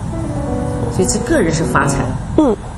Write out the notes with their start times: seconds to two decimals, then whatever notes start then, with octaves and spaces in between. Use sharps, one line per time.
0.12 E4
0.24 D4
0.35 C#4
0.46 B3
0.80 A#3
0.97 B3
1.14 A#3
1.48 C#3
1.60 B2
1.71 C#3
1.82 C#3